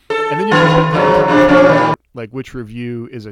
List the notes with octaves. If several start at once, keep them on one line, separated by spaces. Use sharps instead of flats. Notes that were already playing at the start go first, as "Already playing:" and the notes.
A4
G2 D#3 B3
E2 G#2 F#3
E2 C3 D4
F3 C#4 D4
D#3 G3